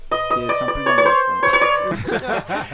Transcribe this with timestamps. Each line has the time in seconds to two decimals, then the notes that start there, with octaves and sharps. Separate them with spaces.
0.11 D#5
0.30 D#5
0.49 D5
0.68 D5
0.86 C#5
0.98 C#5
1.05 C5
1.43 C#5
1.53 C#5
1.61 D5